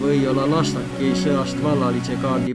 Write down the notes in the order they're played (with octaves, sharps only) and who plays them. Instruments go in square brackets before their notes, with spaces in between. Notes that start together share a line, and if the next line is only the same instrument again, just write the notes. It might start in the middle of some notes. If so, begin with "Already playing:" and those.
Already playing: [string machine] C#3 G#3 D4 F#4
B2 F#3 C#4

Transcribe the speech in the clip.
või-olla lastaki sõast vallalise kaardi